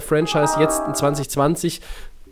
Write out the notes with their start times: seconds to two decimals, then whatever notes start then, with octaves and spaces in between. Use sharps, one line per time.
0.21 G#4
0.32 G4
0.42 D#4
0.53 C#4
0.63 E4